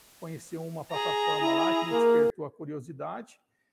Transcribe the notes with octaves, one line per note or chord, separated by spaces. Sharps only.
G#4 A#5
E4
A#3